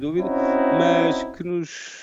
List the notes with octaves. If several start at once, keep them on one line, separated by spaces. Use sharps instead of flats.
C4 C#4 D#4 E4 F#4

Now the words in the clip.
dúvida, mas que nos